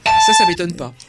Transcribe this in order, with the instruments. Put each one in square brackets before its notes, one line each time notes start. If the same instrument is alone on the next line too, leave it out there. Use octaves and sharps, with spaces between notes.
[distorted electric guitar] A5